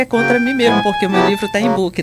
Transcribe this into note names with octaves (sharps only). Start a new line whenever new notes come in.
C#3 F#3 A#3 G5
A2 F3 G#3 B3 E4 G#5
C#3 F#3 B3 E4 G4 A5
C#3 F#3 A#3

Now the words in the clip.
é contra mim mesmo, porque o meu livro está em e-book